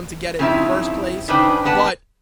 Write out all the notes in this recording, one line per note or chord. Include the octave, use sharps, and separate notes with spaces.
C#3 F3 C4 D#4 E4
C#3 D4 D#4 B4 C5 G5
B3 B4 A5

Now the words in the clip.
him to get it in the first place, but,